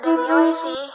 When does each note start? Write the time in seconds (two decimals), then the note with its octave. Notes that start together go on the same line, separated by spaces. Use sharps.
0.06 E4
0.17 B4
0.28 E4